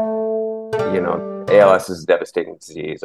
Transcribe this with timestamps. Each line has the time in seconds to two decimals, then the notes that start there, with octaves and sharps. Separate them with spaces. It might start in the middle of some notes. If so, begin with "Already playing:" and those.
Already playing: A3
0.73 A3
0.79 G3
1.48 D3
1.61 A3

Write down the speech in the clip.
you know, ALS is a devastating disease.